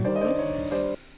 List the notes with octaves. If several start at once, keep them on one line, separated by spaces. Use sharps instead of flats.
D#3 C5 D5
D#5
G2 C5 D5
D#3 C#5
G2
G3 C5 D5